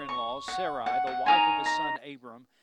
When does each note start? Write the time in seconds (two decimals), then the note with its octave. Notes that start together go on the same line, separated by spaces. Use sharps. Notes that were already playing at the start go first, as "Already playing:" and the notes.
Already playing: C#5
0.09 C#6
0.48 F#5
0.86 F#5
1.07 F#5
1.26 D#4 A#4 C#5 G#5
1.66 A#5